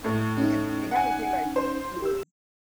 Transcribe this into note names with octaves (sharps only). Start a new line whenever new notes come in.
A2
C#4 D#4
F#5 G#5
C5
G4 E6